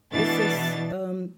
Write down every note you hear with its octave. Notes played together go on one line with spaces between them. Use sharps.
B2 E3 D4 A6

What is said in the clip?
ist es ähm,